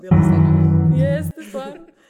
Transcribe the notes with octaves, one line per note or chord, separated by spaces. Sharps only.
F#2 D#3 E3 F#3